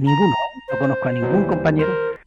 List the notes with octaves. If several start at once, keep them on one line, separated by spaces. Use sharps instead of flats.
A#5
C5
B2 F#3
D#2 E3 G3
A#4 C5